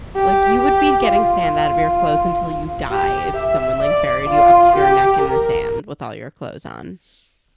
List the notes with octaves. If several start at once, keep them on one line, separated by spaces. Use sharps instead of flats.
G4
G4
F4
G4
E5
D5
F4
G4
A#4